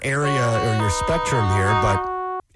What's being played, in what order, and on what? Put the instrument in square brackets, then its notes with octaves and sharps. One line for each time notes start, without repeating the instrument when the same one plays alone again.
[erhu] F#4 [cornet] C#5
[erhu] F#4
[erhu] D#4 [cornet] B4
[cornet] F#4
[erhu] D#4
[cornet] F#4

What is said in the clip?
area or your spectrum here, but